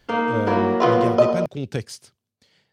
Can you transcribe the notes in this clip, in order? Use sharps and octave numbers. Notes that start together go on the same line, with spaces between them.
A#3 D#4 F5
F#3 A#3 E4
F3 B3 F4
D#5